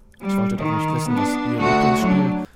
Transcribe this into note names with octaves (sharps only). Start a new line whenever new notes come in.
G3
D#3
B3 D4
D2 A3 F#4
F#3 D4